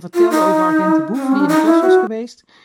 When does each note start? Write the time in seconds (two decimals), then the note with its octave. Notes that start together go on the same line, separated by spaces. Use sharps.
0.14 F4
0.31 D#4
1.15 C#4
1.23 C4
1.32 C#4
1.40 D4
1.49 D#4
1.65 E4
1.82 F#4